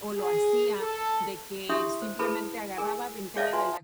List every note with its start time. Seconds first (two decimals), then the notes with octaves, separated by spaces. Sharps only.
0.16 G#4
0.78 A4
1.69 D4 E4 G4 E5 C6 D#6
2.02 C5
2.19 E4 G#4 A4 B4 A5 B5
2.77 G#4 A#4 G#5
3.36 G#4 C#5 D5 E5 F5 A5
3.53 F4 F#4 B4 G#5 C6